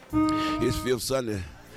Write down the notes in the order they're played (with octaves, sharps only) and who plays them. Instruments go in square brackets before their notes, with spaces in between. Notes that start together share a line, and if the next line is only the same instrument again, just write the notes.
[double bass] D#4